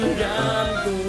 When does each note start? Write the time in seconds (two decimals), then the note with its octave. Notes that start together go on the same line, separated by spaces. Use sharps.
0.02 B2
0.17 A#2
0.38 C3 D#5
0.76 E4 F4 F5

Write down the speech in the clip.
然不